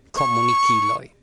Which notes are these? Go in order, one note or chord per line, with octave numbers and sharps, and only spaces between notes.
C#6